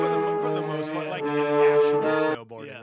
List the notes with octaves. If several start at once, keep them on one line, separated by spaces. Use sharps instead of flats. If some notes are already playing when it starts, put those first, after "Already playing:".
Already playing: E3 G#4
D#3
D3 A4
D#3